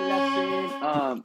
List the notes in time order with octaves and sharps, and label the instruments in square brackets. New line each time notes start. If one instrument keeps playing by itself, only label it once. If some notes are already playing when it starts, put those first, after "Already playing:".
Already playing: [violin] C#4